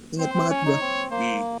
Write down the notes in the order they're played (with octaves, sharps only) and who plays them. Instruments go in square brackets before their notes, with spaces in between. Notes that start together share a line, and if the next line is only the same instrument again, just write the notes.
[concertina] C4 [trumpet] C5
[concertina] C4
[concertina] C#4 [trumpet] C#5
[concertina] D#4
C4
[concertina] A#3 [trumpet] C5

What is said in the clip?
Ingat banget gue Hmm.